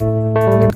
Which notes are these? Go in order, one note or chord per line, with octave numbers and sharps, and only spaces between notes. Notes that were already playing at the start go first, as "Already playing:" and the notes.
Already playing: A2 A3
A3
G3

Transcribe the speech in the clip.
en el